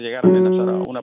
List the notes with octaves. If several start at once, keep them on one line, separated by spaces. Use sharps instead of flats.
F#3